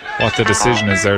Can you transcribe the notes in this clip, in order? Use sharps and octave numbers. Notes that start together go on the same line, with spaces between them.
A5
F#5
A3
G#2
E5
E4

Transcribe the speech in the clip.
what the decision is there.